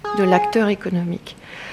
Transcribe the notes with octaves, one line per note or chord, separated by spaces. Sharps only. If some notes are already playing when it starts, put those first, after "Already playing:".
G#4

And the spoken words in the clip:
de l'acteur économique.